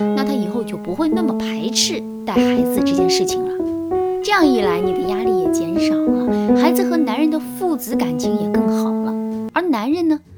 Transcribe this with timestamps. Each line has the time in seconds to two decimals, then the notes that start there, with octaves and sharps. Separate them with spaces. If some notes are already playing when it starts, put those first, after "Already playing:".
Already playing: G#3
1.12 A3
2.36 B3
2.57 B3
2.77 C#4
2.98 F#4
3.29 F#4
3.59 E4
3.91 F#4
4.42 F#4
4.62 G#4
4.83 F#4
5.04 F#4
5.25 F#4
5.45 E4
5.76 D#4
6.07 B3
6.27 G#3
6.48 B3
7.92 B3
8.23 G#3
8.54 A3